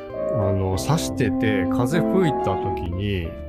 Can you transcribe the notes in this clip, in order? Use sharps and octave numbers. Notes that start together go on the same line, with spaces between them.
A1 C#5 D#5
C2 F2 C3
C4
A3 C4 E4
A#1 F#4 D#5 G#5